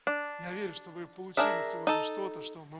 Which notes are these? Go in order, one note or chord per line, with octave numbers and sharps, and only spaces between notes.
D4
D4 G#4 A#4 E5
D#4 A4